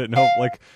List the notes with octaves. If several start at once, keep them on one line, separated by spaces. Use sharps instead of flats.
F5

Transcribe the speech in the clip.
it and hope. Like,